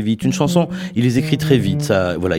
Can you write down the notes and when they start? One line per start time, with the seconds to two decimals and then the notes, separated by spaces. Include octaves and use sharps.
0.22 F#3
0.46 F3
0.70 F#3
1.18 D#3
1.42 D#3
1.59 C#3
1.66 D3